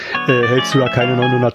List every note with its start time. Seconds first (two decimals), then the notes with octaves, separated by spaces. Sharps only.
0.14 D3 F#3 B3 C#5
0.29 C#5
0.43 D5
0.57 F3 A3 C#4 D5
0.72 D#5
0.86 E5
1.01 D#3 G3 A#3 C#4 F5
1.22 G#5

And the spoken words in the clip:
äh, hältst du da keine 900